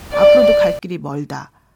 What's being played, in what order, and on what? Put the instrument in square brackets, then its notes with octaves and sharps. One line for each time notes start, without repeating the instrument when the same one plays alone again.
[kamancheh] D5